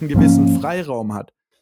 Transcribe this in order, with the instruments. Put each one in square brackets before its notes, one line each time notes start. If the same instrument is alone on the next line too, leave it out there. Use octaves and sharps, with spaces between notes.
[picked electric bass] G#2 F3 A#3 C#4